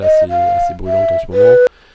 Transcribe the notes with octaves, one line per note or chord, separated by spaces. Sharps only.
D#5
F5
E5
B4